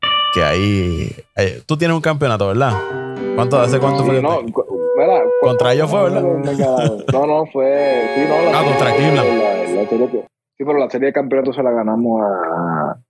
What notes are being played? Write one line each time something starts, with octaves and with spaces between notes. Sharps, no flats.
D5
G4 A#4 F#5 A#5 C6 F#6
C3
G3 B3 G4
G3 B3 C4 F#4 G4 A4
G3 C#4 F5 B5
B4
C#3
A#3 F#4 G#4 C#5 G#5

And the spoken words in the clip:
Que ahí. Eh, tú tienes un campeonato, ¿verdad? ¿Cuánto, ¿Hace cuánto fue? No, contra ellos fue, ¿verdad? No, no, fue. Sí, no, la ah, contra Cleveland. sí, pero la serie de campeonatos se la ganamos a.